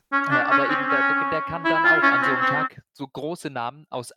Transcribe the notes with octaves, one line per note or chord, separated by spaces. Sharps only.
C#4
D4
C#4
C4
C#4
E4
F4
C#4
C4
C4